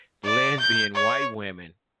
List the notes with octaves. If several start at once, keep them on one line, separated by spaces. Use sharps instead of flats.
D5
G6
C#5